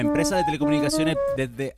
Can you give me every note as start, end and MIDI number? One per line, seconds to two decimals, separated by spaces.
0.01 0.31 62
0.33 0.51 80
0.60 0.89 62
0.91 1.12 63
1.14 1.33 73